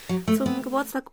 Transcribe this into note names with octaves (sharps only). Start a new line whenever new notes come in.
F#3
A3
B3